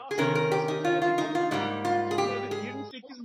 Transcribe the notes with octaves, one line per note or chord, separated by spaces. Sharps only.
G#4
C3 D#3 C#4 A#4
A#4
G4
D#4
F4
F4
D#4
F4
G#2 G3 A#3 D#4
F4
G#4
G4
G#4